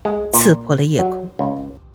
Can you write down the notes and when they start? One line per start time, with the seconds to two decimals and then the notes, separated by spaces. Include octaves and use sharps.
0.05 G#3
0.34 A#2
0.99 F#3
1.39 C#2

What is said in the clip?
刺破了夜空。